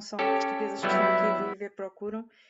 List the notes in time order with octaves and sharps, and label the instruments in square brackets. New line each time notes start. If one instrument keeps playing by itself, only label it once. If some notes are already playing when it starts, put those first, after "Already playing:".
[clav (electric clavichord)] C#4 G4 A4
[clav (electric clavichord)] F#3 G3 B3 [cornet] E4